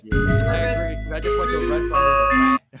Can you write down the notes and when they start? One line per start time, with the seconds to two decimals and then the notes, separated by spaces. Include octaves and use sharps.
0.12 F#1 F#2 G#4 F#6
0.27 G#1 E5 B6
1.23 G#4
1.60 F4
1.94 C#5 C#6 D#6 E7
2.30 C4 A6 C7